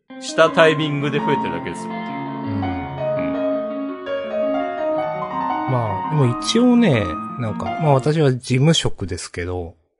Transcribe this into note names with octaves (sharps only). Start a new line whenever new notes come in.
C4
D#4
C#4 C6
C3
F3
A3
C#4 A#5
C3
F3
A3
F4
C#3
A3
C#4
F4 F#5
C#3
A3 D#5
C#4
A#4 D#5
A3
C#4
F#4
A#4 C#5
A3
D#5
C#4
F5
F#4
D#4 D#5
D#3 F#5
A5
F#3
C6
C4 A#5
A5
D#4 F#5
D#3 F#5
F#3 A#5
C4 C6
D#4 D#6
A2
F3
A#3
D#4 D#6
A2
F3
A#3
F4 F5
A#2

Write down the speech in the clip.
したタイミングで増えてるだけですよっていう。うん。うん。まあ、でも一応ね、なんか、まあ私は事務職ですけど、